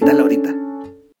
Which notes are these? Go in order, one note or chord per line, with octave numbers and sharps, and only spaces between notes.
C#4 D4 A4